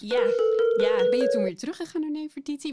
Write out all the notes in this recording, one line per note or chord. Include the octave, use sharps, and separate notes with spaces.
B4
A#4
A4
A#4
B4
B4
C#5